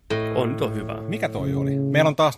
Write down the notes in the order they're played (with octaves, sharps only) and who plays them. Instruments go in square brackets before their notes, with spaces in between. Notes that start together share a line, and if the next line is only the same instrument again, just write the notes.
[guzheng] A2 D#5
[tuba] C#3